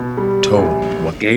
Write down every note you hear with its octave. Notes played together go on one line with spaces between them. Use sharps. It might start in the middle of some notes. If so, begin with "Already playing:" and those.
Already playing: B2
G3
A#1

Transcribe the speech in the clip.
told what the eh?